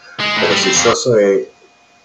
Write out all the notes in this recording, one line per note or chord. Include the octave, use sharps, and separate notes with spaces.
G#3
A2
G3
C4
F2